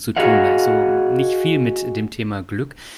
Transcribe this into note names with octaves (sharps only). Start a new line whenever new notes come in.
F#4 G#4 D#5 F5 F#5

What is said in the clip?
zu tun. Da ist so nicht viel mit dem Thema Glück.